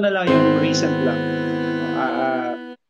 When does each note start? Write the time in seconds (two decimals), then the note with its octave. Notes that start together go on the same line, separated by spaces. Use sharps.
0.27 G#1 B3 C4 E4 C5